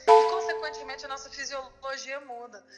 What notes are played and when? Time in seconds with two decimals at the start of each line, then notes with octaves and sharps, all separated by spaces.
0.08 A4 F5 A5 B5